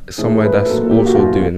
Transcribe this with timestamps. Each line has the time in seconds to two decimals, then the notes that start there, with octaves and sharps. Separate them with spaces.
0.17 A2 E3 A3 C4 G#4
0.43 B4
0.66 A#2 F#3 A#3 A4
0.91 G4
1.06 F#4
1.15 E2 B2 G3 F4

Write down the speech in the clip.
somewhere that's also doing